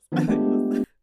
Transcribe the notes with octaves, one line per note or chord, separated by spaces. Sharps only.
D#3 F3 F#3 B3 C4 D4
G#3 A3 B3 D4 F4 G4